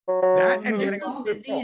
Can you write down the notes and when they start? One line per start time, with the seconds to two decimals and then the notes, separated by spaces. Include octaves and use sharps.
0.08 F#3
0.22 F#3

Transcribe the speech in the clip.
That and Mhm. They're so busy phone.